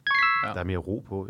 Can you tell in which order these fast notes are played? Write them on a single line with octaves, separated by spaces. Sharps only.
G#6 C#6 C7 B6 E6